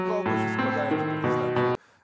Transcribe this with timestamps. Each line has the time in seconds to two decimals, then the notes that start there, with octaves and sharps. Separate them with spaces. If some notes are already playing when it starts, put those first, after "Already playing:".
Already playing: F#3
0.26 A2
0.59 C4
0.91 D#3
1.24 B2
1.56 B2